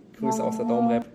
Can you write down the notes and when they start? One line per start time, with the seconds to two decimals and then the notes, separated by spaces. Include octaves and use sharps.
0.19 A3
0.61 A#3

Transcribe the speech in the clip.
Grüße aus der Domrep.